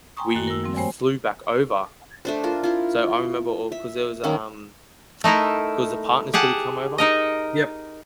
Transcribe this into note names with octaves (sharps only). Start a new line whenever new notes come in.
G5 G#5 A#5 C6 C#6 D#6
F#2 D#3 A3 A#3 F#4
A#4 E6
F3 G3 C4
G2 A3 C5 C#5 G5 G#5
A3 D4 C5
F4 A#4 C5
E4 F4
E5
D#3 A#3 C#4
A3 D#4 E4 A#4
G4 G#4 F#5 A5
D#4 A#4 D#5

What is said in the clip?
we flew back over. So I remember all because there was um because the partners couldn't come over. Yep.